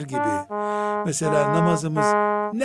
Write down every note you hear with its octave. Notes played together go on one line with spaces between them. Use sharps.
D4
G#3
G#3
G#3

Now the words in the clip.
gibi. Mesela namazımız ne